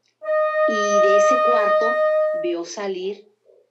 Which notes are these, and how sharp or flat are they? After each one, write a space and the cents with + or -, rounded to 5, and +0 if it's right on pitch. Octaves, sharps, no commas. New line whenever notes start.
D#5 -15